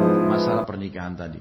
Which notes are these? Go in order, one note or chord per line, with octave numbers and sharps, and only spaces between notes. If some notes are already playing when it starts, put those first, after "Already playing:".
Already playing: G#2 F3 G#3 B3 E4